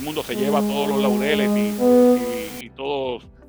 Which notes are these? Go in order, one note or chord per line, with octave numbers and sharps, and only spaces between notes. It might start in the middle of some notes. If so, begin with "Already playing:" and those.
G#3
G#3
G#3
B3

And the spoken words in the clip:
mundo se lleva todos los laureles y, y, todos